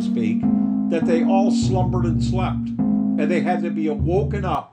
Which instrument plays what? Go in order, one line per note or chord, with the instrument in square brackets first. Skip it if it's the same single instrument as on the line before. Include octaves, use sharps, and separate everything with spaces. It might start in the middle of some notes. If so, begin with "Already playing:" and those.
Already playing: [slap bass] G3 A#3
G#3 C4
A#3 C#4
C2 A#2
G#3 C4
D#2 C#3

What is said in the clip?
speak, that they all slumbered and slept. And they had to be woken up.